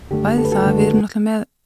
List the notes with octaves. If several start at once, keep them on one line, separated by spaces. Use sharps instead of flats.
F#2 D3 A3 D4 G4
A4
B4
F#4 A4
F#2 D3 A3 D4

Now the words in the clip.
bæði það að við erum náttúrulega með